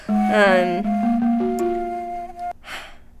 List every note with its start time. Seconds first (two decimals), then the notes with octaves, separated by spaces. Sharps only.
0.09 G#3 F#5
0.39 D#5
0.46 A#3 F5
0.84 G#3 F5
1.03 A#3
1.22 A#3 F5
1.40 F#4
1.60 F4
2.28 F#5
2.34 F5